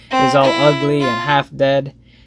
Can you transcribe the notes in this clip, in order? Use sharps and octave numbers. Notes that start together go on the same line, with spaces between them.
C4
E4
F4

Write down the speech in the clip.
is all ugly and half dead.